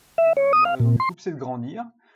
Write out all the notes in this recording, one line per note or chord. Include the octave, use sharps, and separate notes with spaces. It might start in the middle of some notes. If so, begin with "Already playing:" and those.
E5
C#5
D#6
F5
A#2
C6